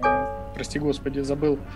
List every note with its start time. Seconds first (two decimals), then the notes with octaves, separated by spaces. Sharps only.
0.03 A4 C#5 G#5 D6